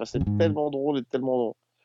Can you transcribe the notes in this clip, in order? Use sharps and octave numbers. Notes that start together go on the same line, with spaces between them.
C#3
F2
G#2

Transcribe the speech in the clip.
C'est tellement drôle et tellement